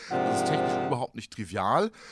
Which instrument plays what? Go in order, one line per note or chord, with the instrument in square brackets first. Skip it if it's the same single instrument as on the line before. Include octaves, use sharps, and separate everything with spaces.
[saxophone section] G#2 C3 F3 D4 A#4 F#5